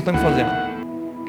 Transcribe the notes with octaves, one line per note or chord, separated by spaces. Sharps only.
D2 A2 D#3 A#3 F#5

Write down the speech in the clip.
nós estamos fazendo.